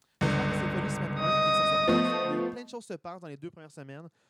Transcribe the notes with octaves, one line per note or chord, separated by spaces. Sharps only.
G1 C#2
D#5 D#6
F3 A3 B3